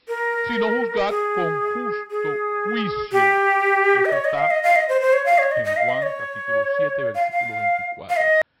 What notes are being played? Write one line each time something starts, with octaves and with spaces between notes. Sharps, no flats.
A#4
G#4
G#4
G4
D#5
C#5
D#5
F5
D#5
F5
D#5
C5
C5
C#5
F5
C#5
D#5
D#5
F5
D#5
C#5
F5
F5
F5
D#5